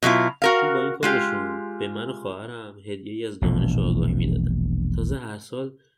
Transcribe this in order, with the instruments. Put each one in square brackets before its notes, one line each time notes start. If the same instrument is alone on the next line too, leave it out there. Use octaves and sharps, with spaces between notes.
[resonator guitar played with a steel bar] B2 F#3 E4 F4
F#4 A#4 F5
G#3 F4 G4
[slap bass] E1 A#1 B2